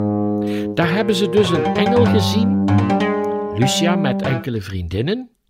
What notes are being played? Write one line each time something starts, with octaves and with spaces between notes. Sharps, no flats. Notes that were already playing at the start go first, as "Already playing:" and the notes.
Already playing: G#2
A#2
A#2
B2
D#3
G3
G#3
G3
G#2
G2
G#2
A#2
G3
G#3
G3
E3